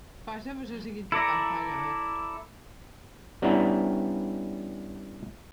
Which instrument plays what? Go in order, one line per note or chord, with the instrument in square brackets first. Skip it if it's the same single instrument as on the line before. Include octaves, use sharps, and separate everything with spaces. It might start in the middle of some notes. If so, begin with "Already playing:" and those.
[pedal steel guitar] E4 A4 D5 A#5
[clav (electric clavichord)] G3 B3 C#4 D4 E4 A#5